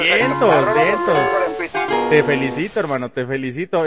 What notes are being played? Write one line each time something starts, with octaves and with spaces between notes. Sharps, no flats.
C#3 F4
A4 C#5 F#5
F4 G4 F5 F#5 G#5
B2 F4 G#4 A#4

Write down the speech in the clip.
Vientos, exacto. Vientos. en Twitter. Te felicito, hermano, te felicito.